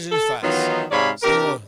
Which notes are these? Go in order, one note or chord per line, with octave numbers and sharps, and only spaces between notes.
A4
D#3 E3 F#3 B3 D#4 F4
G#2 C3 C#5 D5 F5 B5
C3 D4 G4 A#4